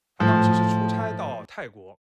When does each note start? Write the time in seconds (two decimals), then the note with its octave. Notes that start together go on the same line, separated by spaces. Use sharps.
0.20 A2 F3